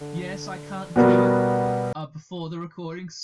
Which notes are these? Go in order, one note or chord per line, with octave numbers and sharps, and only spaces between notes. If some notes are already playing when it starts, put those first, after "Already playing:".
Already playing: D3
B2 G3 B3 F#4 A#4